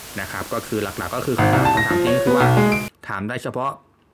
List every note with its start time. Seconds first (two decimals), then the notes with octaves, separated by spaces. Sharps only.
1.38 G#1
1.53 C2
1.65 A5
1.77 A#6
1.90 F3
2.07 C#5
2.27 B3
2.40 B1
2.57 G#3
2.72 D7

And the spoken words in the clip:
นะครับก็คือหลักๆก็คือคำถามคำถามติงก็คือว่าถามได้เฉพาะ